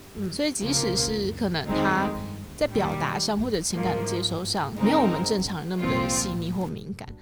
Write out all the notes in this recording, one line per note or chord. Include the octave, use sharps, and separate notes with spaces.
C#2 C#3 F3 A#3
F2 D#3 G#3 C4 D#4
D#2 D#3 G3
G#2 F3 A#3
C#3 G#3 C4 D#4 A#4
C2 A#2 F3 C4 F4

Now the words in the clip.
嗯，所以即使是可能他。在表达上或者情感的接收上，没有我们正常人那么的细腻或敏感。